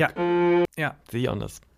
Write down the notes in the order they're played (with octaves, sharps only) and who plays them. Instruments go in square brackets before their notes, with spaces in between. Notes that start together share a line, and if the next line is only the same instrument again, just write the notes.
[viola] F3